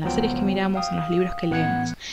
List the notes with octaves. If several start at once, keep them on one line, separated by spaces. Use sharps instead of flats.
C#2 F3 F#3 B3 F4 G5
F5 G5 D#6
A1 B3 F#5 F#6 G#6 C#7